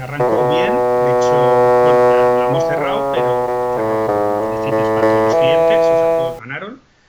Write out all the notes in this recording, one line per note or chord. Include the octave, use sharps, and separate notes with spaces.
B2
A2
B2
B2
E3
D3
C#3
B2
B2
A2
G#2
A2
A2
A2
E3